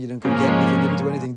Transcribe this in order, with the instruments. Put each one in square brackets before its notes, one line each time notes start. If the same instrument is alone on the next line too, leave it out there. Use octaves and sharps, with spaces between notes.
[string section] G#2 F3 A#3 C#4 [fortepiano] C#3
[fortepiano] G#3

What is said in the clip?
you didn't go get anything, you didn't do anything